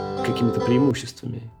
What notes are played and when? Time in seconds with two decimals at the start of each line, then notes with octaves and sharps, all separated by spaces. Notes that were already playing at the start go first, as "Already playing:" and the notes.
Already playing: G2 D3 G3
0.17 C4
0.60 B3